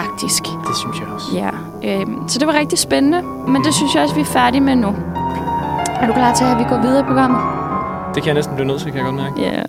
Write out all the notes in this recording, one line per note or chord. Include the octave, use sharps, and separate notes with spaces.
G#2 C#6
E3
E3
G#2 D6
E3
G#2
G#2
E3
G#2
E3 C#6
E3
E3
E2
C3
C3
C3 C#6
E2 B5
C6
F3
A#5
F3 B5
E2
E2
F3
F3
E2
C3 A#5
A#5
D2
A#5
D2 A5
D2 F5
D2 F#5
G#5
D2 A#5
D2 E6
C3
D2
C3 D#6
E3 C6
C#6
D2
F#2 C6
F#3
D#3
F#3
D#3
F#3
F#2 B5
F#2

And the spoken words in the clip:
faktisk. Det synes jeg også. Ja. Øhm, så det var rigtig spændende, men mm-hmm. Mhm. det synes jeg også, vi er færdige med nu. Okay. Er du klar til, at vi går videre i programmet? Det kan jeg næsten blive nødt til, kan jeg godt mærke. Ja.